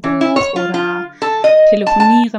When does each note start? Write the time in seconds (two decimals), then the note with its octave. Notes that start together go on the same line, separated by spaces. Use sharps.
0.04 E3
0.21 E4
0.36 C#5
0.56 F4
0.74 F4
1.22 A4
1.44 D#5
1.87 A5
2.00 A5